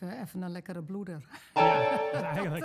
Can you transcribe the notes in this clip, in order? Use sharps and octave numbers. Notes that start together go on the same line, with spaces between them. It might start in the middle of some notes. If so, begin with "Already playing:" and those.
A4 C#5 D5 G5 A5 A#5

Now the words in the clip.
even een lekkere bloeder. Ja, dus eigenlijk